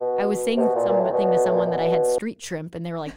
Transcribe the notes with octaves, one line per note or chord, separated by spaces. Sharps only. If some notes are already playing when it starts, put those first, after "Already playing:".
Already playing: B2
C3
B2
A#2
A#2
A2
B2
A2
A#2
B2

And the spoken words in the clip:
I was saying something to someone that I had street shrimp, and they were like,